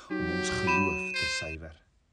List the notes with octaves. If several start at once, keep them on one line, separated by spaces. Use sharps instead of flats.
F#3 D#4 G4
B5 D#7 E7
C5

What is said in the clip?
om ons geloof te suiwer.